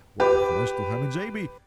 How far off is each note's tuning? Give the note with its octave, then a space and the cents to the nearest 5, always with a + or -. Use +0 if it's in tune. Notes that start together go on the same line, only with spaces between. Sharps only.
G4 +0 B4 +10